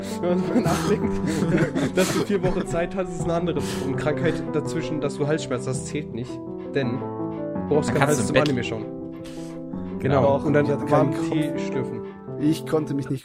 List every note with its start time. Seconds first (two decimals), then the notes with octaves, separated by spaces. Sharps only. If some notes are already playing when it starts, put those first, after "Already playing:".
Already playing: G2 D4
0.11 A3
0.29 F#3
0.47 E4
0.65 E2
0.84 G3
1.02 G2
1.20 G3
1.38 D3
1.56 C4
1.74 F#2
1.93 F#3
2.11 A2
2.29 B3
2.47 G3
2.65 F#4
2.83 F#3
3.02 F#4
3.20 E2
3.38 F#3
3.56 G2
3.74 F#3
3.92 C3
4.11 C4
4.29 E3
4.47 B3
4.65 B2
4.83 C4
5.01 G3
5.20 D4
5.38 C3
5.56 G3
5.74 E2
5.92 G3
6.10 B2
6.29 E4
6.47 F#3
6.65 C4
6.83 A2
7.01 A3
7.19 E3
7.37 D4
7.55 F#2
7.74 B3
7.91 C3
8.10 B3
8.28 F#3
8.46 G4
8.64 E3
8.82 C4
9.01 E3
9.19 C4
9.37 E3
9.55 C4
9.73 F#2
9.92 G3
10.10 F#2
10.28 B3
10.46 A2
10.64 A3
10.82 D3
11.00 E4
11.18 E3
11.37 D4
11.55 G3
11.73 A4
11.91 G3
12.10 G4
12.27 C3
12.45 A3
12.63 C3
12.82 A3